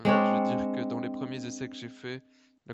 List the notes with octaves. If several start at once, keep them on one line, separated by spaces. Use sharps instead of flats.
G#3 C4 D4 C#5